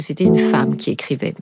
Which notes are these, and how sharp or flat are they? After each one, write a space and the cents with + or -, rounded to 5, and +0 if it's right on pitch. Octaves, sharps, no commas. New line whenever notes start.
A3 +0 F#4 +5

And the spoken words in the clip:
c'était une femme qui écrivait.